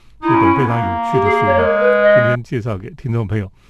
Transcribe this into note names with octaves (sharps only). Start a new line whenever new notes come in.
D#4 E4
C#4
C#4
B3
A#3
G4
G#4
C#5
G#3 A#4
B4
D#5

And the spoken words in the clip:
这本非常有趣的书哈。今天介绍给听众朋友，